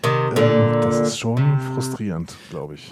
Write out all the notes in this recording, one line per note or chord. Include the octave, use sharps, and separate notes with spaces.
C3 D#3
A#2 D3
C3